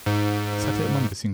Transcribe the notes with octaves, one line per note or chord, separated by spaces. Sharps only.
G#2